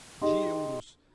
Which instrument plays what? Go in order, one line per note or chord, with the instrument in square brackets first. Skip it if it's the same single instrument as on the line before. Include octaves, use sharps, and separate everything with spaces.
[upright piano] D#4 G4 [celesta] G#4 D#5 G5 C6